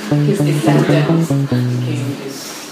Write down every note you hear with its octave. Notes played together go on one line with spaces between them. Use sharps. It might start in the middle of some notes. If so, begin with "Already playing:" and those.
D3
D3
D3
D3
E3
C#3
B2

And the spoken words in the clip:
his descendants became this